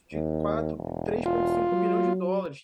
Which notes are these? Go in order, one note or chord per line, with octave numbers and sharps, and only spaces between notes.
D#2
E1
F4
F#3